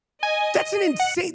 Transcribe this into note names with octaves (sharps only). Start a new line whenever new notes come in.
D#5 G#5
F#5